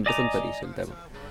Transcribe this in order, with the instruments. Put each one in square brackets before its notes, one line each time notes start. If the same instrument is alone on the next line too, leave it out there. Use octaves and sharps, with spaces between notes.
[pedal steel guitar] D5 D#5 G#5 A#5 D6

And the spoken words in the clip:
empezó en París el tema,